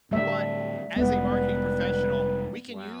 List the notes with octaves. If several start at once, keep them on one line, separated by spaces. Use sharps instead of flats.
A2 D3 G3 A3 E5
F1 F2 G3 G#3 B3 B4